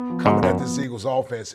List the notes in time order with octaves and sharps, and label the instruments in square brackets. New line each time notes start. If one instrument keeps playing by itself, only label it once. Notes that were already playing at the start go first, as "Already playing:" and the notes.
Already playing: [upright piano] B3
F3
[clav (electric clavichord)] G#2 [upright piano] F#4
[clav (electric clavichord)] F#2 [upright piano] F3
[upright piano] B3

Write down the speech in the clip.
coming at this Eagles offense.